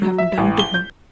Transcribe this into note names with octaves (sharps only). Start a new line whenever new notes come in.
F#3
E5
A1
G7
G6